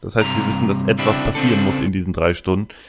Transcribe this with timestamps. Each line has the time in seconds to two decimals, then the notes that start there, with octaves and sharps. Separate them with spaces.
0.21 G2 C3 A#5
0.98 C#3 C4 D4 E4 G4
1.35 C#3 C4 D4 A4